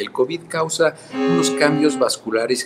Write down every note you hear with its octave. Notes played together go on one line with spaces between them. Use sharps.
C4 G#4 C#5
C4